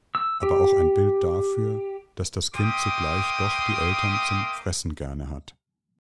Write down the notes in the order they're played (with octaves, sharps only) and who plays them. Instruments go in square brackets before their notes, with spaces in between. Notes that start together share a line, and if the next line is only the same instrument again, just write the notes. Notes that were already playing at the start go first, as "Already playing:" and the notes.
[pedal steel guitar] E6
G4
[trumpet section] A#3 E5 G5 C6 D6 D#6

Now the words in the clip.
aber auch ein Bild dafür, dass das Kind zugleich doch die Eltern zum Fressen gerne hat.